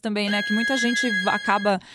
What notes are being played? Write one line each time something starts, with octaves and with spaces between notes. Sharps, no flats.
G#6 C7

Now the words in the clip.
também, né? Que muita gente acaba